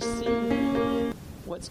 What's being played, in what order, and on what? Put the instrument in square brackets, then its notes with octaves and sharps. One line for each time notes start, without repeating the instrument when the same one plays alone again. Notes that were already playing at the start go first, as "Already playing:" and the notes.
[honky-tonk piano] A#3
A#3
C#4
A#3